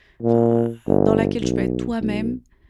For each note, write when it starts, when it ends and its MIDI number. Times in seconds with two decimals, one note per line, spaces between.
0.22 0.70 46
0.86 1.33 31
1.41 1.85 35
2.00 2.32 35